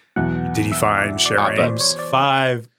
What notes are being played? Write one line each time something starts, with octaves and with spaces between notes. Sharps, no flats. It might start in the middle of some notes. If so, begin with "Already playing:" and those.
E2 B2 F#3 F#5
E5
D5
D5
C#5
C5
C#5
D5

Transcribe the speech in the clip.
Did you find sharing Pop-ups. five?